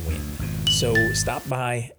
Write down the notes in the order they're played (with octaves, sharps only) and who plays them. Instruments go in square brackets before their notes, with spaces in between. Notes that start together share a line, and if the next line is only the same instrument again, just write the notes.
[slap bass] D2
G#1 F2 B2
[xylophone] F#7
A6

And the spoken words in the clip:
win. So stop by